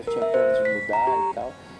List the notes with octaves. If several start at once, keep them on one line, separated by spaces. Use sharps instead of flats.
A#4
E5
C5
B6
A#5
G4